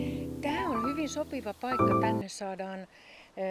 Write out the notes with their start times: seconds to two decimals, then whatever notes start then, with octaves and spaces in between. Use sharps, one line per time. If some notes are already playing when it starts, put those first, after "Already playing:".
Already playing: E2 C3 E3 B3 D4
0.48 A5
0.57 B5
0.66 C6
0.75 D6
0.84 E6
1.71 E6
1.79 A2 G3 C4 D6
1.91 D6
2.03 A5